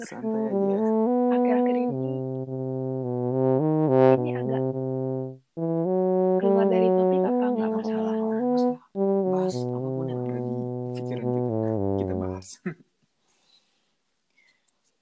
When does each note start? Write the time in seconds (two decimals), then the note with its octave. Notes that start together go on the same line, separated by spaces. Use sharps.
0.23 A3
0.51 G3
0.79 A3
1.07 B3
1.92 C3
2.47 C3
3.04 B2
3.32 C3
3.60 D#3
3.89 C3
4.17 B2
4.45 C3
4.73 C3
5.57 E3
5.85 F#3
6.42 G3
6.70 F#3
7.27 B3
7.55 A3
7.84 A3
8.40 B3
8.96 G3
9.23 F#3
9.52 B2
9.80 C3
10.09 B2
11.21 B2
11.50 A2
11.78 G2
12.05 F#2